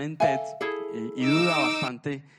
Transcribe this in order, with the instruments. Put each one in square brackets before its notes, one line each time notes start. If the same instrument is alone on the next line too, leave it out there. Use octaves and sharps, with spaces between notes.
[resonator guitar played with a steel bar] A4 G#5 [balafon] E5 F5
[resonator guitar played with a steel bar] E4 G#4 A4
[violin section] D#4 D6 E6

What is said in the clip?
en TED eh, y duda bastante